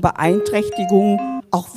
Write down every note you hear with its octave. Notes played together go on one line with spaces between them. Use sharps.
G#4
F5
C4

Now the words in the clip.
Beeinträchtigung auch